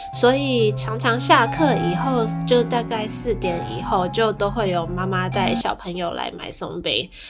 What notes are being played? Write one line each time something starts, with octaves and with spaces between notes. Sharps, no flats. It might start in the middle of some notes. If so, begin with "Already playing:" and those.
Already playing: F5 G5
C3
C3
C#4
G#5
E3 F5 G5
C#4
F#3
B2
C#2 F#5 G#5
C#2
C#2
C3
A#3 F5 G5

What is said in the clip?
所以常常下课以后，就大概四点以后，就都会有妈妈带小朋友来买松饼，